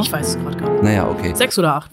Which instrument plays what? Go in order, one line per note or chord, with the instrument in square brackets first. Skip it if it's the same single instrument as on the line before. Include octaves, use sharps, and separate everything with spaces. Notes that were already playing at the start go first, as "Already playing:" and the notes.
Already playing: [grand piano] F2 C3 E3
[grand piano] F2 C3 E3 [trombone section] A3
[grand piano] A2 G#3 C4 F4 A4 [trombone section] G#4
[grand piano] A2 G#3 C4 F4 A4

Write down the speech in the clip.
Ich weiß es gerade gar nicht. Naja, okay. Sechs oder acht.